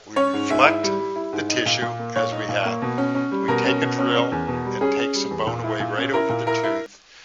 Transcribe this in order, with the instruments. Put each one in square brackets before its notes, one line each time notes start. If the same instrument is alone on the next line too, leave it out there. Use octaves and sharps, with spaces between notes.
[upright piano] C#4 C#5
G#2
G#2 E5
E4
G3
G3
E4
G#2
D#4
A#2
A#2
A#3
A#2 C#5
D#4
A#2
A#3
B2
C#4
C#4
G3
B2 A#4
C#4
B2
C#4
C#4
E2
B2
G3
C#4 G#4
C#4
G3
E2
A#2
E4
A#2
C#4
E4 A#4
A#2
E4 A#4
E4